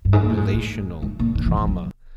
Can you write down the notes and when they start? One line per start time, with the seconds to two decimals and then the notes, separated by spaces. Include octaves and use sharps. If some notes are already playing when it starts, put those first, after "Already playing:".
0.05 G2
0.13 G#2
0.21 A#2
0.30 A2
0.37 G#2
0.53 A2
1.02 G#2
1.19 A#2
1.35 D#3
1.46 E3
1.57 F3
1.67 F#3